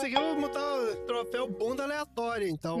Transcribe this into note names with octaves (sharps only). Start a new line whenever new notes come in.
F#4 A#4 C#5 G#5